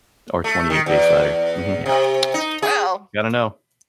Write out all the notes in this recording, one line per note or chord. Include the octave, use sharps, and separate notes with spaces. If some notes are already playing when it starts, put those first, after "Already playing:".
A3
D#3
E2
C3
D#4
G#4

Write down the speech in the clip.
or twenty eight days later? hmm Yeah. Well, Gotta know.